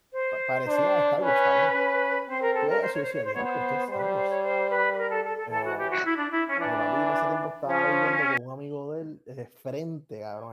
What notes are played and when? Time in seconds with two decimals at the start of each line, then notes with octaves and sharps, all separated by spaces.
0.13 C5
0.67 D4
1.21 C#4 B4
1.75 C#4
2.28 C4 C5
2.41 A#4
2.55 A4
2.69 A#4
2.82 C5
2.93 C#5
3.03 C5
3.13 C#5
3.24 C5
3.35 B3 C#5
3.45 C5
3.89 G3 C5
3.99 B4
4.03 C5
4.16 C5
4.30 C#5
4.43 C5
4.70 B4
4.93 B4
4.97 A#4
5.10 A4
5.24 A4
5.37 A4
5.50 E3 A4
5.65 F#4
5.78 G4
5.90 F#4
6.05 E4
6.17 D4
6.31 E4
6.49 C#4
6.59 E3 D4
7.66 F3 C#4